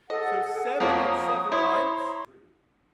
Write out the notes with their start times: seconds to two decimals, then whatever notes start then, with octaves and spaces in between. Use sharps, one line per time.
0.10 G#4 A4 D#5 F#5
0.80 F2 F3 A#3 F4 F#4 C#5 A#5 D#6
1.52 E4 C5 C#5 A#5 C6